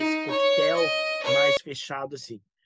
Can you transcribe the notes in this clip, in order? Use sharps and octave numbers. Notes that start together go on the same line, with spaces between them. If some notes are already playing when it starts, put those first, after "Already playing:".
Already playing: D#4
C#5
D#5
C#5